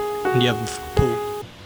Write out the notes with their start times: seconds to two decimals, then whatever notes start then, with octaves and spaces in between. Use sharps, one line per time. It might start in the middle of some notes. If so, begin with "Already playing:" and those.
Already playing: G#4
0.25 F#4
0.97 G#4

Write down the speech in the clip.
and you have Poe.